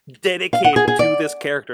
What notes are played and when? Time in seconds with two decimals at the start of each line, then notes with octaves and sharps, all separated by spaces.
0.53 F5
0.64 F#5
0.76 G#4
0.88 G#4
0.99 D5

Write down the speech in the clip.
dedicated to this character?